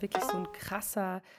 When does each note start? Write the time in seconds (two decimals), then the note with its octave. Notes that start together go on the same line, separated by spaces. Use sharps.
0.15 F#3
0.22 C4
0.29 G#4